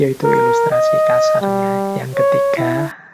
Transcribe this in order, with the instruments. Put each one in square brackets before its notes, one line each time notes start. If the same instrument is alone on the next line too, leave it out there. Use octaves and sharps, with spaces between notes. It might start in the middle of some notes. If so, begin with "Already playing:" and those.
[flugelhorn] A#4
D#5
G3
C#5
E4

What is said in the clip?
yaitu ilustrasi kasarnya. Yang ketiga,